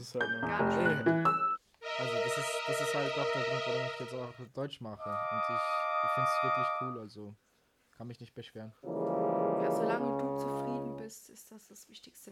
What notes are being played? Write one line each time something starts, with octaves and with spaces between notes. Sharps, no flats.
G6
E2
F1
F#6
E3
E6
A#4 D#5 E5
D#5 F5 A5 D6 D#6
C#3 E3 F3 G3 G#3 A#3
C#2 C#3